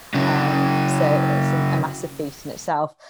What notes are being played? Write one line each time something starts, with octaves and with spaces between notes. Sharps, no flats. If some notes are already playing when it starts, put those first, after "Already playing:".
C#3 F#3